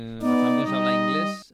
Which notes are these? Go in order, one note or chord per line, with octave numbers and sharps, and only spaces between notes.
B3 D#4 D5
G3 D#5